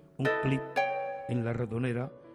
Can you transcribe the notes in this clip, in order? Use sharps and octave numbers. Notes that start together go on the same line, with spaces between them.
E4 A4 B4 D#5
C#5 G5